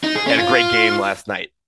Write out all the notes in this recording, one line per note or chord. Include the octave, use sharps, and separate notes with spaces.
D#4
G#4
C#4
F4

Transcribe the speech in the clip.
had a great game last night.